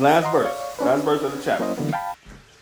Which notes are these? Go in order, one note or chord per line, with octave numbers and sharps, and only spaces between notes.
D#5 F#5 A#5 C6
C#5 D5 F5 C#6
C#4 D4 B4
F#3 A#3 C#4 E4 C5 D#5
D3 E3 F#3 A#3 B3
F5 G5 A5 B5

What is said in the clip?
Last verse. Last verse of the chapter.